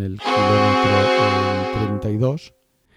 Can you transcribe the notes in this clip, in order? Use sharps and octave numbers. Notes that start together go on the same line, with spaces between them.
C4 F#4 G#4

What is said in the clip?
el kilómetro en 32,